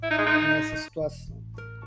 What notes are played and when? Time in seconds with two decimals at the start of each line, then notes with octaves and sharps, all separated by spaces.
0.03 E4
0.10 D#4
0.18 G#3
0.26 D#4